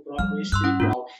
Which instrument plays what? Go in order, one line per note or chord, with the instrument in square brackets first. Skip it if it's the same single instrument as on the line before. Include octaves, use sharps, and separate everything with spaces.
[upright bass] F3 G3 [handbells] F6
[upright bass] G2 [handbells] C6 E6 F#6
[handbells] C#4 F#5
[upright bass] G#2 [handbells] A#3 D4 F4